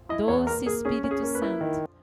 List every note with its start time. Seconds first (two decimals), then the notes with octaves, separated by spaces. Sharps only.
0.09 E4 D#5
0.28 E2 C#5
0.47 A#3 A#4
0.66 A#3 G#4
0.85 C#4 G#4
1.04 C#4
1.11 G#4
1.23 A#3
1.35 B4
1.42 E4
1.61 D#3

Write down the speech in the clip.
doce Espírito Santo